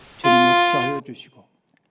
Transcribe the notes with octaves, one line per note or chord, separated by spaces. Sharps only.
F4